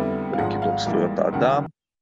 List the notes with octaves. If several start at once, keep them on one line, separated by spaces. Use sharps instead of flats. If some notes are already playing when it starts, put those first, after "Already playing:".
Already playing: F2 D3 G3 B3 E4
F5
G#1 G#2 F3 G#3 F#5
F5
G#2 E3 G3 A#3
F#1 F#2 D#3 F#5